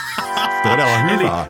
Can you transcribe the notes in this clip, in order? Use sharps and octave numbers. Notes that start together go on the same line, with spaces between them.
G3 B3 F4 G5 B5
A3 C4 F4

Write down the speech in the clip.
Todella Eli hyvä.